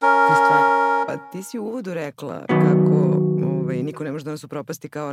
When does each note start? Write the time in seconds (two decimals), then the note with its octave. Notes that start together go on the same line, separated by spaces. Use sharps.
0.02 C#4 A#4
2.49 D#3 F#3 B3